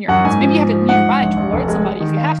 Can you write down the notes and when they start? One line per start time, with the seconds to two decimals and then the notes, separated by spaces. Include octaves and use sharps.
0.08 F#2 F#5
0.24 G#2 G#5
0.41 F3
0.56 G#2
0.73 F3
0.89 G#2 F#5
1.05 G#2
1.21 A#1
1.37 A#1
1.52 F1
1.68 G#3
1.85 G#3
2.00 D#3
2.17 F5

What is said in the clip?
your hands. Maybe you have it nearby to alert somebody if you have